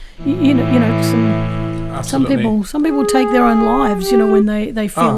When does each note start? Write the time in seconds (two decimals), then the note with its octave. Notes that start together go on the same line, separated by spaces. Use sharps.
0.22 A2 E3
2.84 G#4
4.00 G4